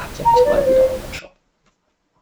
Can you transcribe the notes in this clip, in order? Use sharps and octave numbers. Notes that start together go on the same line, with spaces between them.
A#5
B4
D5
C#5
C5